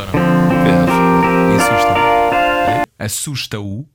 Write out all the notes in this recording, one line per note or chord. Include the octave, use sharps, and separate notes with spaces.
D3 F3 C4
D3 F3 C4
F3 C4 G4 A#4
F3 C4 G4 A#4
D4 F4 A#4 D5 F5
D4 F4 A#4 D5 F5
D4 F4 C5 F5
D4 F4